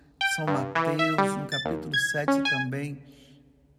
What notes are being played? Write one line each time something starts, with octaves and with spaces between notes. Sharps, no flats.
G5
G2
E3
E5
G3
A6
D#2
G#6
C#4
G#5